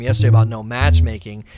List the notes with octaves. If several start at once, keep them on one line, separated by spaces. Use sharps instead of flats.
G#2
G#2
A2
F2
E2